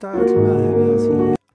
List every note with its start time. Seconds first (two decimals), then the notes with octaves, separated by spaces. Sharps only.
0.13 F4
0.17 A#3 F#4
0.36 G#2
0.55 G#2
0.73 A#3
0.91 A#3
1.09 D3
1.19 F#4